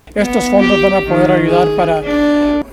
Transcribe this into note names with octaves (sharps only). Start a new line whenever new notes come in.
B3
G4
D#3
G#4
D4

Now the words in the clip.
Estos fondos van a poder ayudar para,